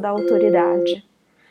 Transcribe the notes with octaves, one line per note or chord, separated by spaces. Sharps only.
F4 C5